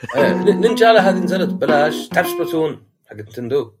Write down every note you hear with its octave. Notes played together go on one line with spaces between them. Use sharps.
F#3 B3 F4 A4 A#4
B3
F#3 G#3 A#3
B3 D#4 F4 F#4 G#4
F2
F4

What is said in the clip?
ن- Ninjala هذه نزلت ببلاش. تعرف Splatoon؟ حق Nintendo.